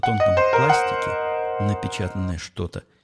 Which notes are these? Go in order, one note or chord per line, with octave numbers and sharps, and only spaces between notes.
F#5
D#5
C5
A#4
F#5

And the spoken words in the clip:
тонком пластике напечатанное что-то–